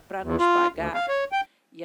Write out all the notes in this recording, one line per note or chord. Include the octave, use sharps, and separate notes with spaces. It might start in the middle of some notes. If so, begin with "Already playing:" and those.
E2
F4
D2
F5
C#5
G5